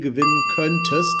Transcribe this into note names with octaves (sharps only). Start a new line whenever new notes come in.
D6